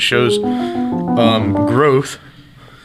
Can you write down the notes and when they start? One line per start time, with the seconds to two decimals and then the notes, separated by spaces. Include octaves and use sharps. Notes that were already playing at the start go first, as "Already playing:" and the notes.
0.12 G#3
0.27 G#3
0.43 B3
0.59 F4
0.75 B3
0.92 F3
1.08 B3
1.24 A2
1.40 G2
1.55 D4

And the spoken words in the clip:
shows um, growth